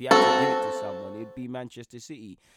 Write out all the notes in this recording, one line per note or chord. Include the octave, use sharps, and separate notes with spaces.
C4 F#4 A4